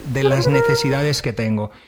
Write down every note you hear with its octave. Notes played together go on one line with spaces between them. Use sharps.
G#4
C#5
F4
B4
A#4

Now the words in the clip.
de las necesidades que tengo.